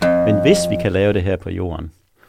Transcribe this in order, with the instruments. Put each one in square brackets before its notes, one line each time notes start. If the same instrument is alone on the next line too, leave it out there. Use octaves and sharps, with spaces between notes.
[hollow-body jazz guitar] F2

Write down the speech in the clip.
Men hvis vi kan lave det her på jorden,